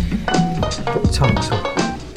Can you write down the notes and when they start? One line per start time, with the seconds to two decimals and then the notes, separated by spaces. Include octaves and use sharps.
0.28 F#5
0.63 D#5
0.87 A#3
1.24 C#5
1.37 D#4
1.52 F3
1.65 C#5
1.77 C4